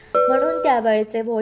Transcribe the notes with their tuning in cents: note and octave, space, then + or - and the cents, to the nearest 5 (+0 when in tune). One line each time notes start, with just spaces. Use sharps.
B4 +15 D5 +0 E6 +35